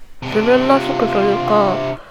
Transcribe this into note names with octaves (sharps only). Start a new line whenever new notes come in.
C3 D4
F4